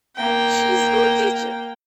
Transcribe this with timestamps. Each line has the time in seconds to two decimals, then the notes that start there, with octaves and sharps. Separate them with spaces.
0.16 A#3 G5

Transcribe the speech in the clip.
she's good teacher.